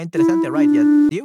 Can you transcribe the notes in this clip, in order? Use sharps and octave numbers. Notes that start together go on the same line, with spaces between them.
E4
D4